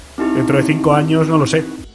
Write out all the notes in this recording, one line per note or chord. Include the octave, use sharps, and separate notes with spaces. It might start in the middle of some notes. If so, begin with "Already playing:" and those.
C4 D#4 E4 G4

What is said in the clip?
Dentro de cinco años no lo sé.